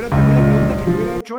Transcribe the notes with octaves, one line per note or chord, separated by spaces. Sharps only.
C#2
A#2
F3
F3